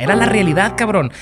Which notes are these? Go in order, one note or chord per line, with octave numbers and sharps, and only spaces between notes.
G#4
B1 B2 F#3 G4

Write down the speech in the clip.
Era la realidad, cabrón.